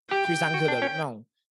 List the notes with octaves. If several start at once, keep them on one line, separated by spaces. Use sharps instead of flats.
G4 G5
F#4
D4
C#4